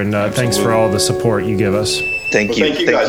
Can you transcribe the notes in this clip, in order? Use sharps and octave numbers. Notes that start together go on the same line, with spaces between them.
D2 F#4 C#5
E7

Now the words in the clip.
And uh, thanks for all the support you give us. thank Well, you. thank you guys.